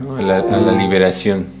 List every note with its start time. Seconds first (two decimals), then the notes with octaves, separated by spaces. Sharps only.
0.18 A4
0.29 G4
0.40 F4
0.50 A2 F3 E4
0.72 G4